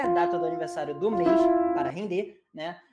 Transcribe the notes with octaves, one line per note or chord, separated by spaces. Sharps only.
F4
F4
E4
F4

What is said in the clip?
a data do aniversário do mês para render, né?